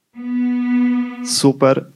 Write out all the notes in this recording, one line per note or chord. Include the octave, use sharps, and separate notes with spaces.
B3